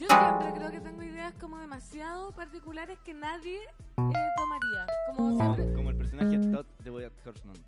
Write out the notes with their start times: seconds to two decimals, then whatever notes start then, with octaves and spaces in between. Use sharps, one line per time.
0.09 F3 G3 G#3 F#4 G#4 A4
3.98 B2
4.15 F5
4.38 C6
4.62 F#6
4.88 E5
5.19 A#3
5.40 A2
5.58 A#1
6.21 G#3